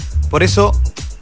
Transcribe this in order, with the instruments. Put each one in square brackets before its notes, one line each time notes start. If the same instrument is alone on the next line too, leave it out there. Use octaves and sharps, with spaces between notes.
[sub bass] D2
G2
B1